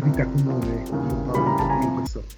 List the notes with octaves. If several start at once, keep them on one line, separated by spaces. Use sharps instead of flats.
C2 C3 F3
C2 C3 F3
D#2 C#3 E3 G3
D#2 C#3 E3 G3 B5
A#5
A5
G#5 A#5
F2 C3 F3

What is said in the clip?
vita comune, ecco, con Don Paolo e Don Peppino, questo